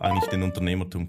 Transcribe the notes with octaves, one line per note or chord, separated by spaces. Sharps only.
F5
B5
A5
A#4
D5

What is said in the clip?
eigentlich den Unternehmertum